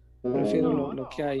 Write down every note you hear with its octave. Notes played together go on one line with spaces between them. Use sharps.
B2
C#3
G#2
F2